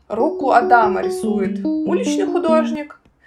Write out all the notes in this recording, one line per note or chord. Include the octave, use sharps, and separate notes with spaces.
F#4
D4
F#4
F#4
F#4
A3
G3
D#4
G3
D4
F4
A#3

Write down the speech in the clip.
Руку Адама рисует уличный художник,